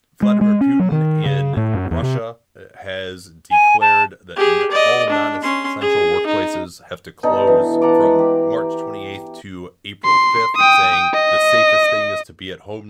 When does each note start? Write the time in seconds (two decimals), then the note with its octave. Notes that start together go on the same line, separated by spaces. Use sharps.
0.22 G#3
0.41 G#3
0.61 C#4
0.79 F#3
0.92 D#3
1.26 C#3
1.57 A2
1.74 F#2
1.91 E2
2.02 C3
3.51 G#5
3.81 A5
4.36 G4 G#4
4.71 D5 D#5
5.10 D4
5.42 C#4 C6
5.81 G#4
6.26 D#4
7.23 B2 D3 D#4 A4
7.47 E3
7.82 F#5 A5 A#5 D6
8.02 G#3
8.19 G4
10.05 C6
10.56 G5 D#6
11.13 D#5